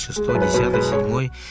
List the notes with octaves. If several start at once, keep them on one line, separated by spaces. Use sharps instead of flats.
G#3
B4
F#2
B4
B2 B4
G#3 B4
G#3 C#5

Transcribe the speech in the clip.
6, 10, 7